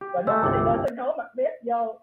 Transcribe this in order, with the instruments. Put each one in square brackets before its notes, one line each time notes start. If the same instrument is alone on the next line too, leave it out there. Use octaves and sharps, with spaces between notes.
[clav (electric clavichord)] G4
[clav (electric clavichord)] G#3 A3 [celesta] E6
[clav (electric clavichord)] G1 C2 [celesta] F4 G5 D6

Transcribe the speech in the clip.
Rồi lúc đó thì lên sân khấu mặc vest vô.